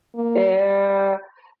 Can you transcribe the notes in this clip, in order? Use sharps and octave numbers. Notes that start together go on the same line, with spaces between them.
A#3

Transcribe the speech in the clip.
É,